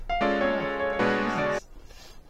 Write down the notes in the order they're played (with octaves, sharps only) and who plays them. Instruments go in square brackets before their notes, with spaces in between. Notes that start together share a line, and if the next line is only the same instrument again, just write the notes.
[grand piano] F5
[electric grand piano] G#3 C#4 F4 A4 [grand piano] D5
[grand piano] C#5
C#5
C#5
C#5
[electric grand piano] B2 G#3 D4 F#4 [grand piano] B4
[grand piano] D5